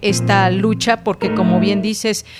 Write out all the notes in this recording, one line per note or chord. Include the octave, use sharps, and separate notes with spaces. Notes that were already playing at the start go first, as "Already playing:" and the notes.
A#2 F3 C4
A2 A3 D#4 A#4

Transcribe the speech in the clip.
esta lucha, porque como bien dices,